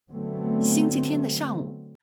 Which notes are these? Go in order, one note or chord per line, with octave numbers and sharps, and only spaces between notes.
D3 F#3 A3 B3 C4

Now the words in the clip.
星期天的上午。